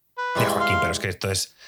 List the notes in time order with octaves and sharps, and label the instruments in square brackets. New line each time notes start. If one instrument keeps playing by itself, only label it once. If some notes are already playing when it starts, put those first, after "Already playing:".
[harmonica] B4
[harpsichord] E3 G3 G#3
[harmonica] F5 C6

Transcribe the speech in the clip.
Ya, Joaquín, pero es que esto es.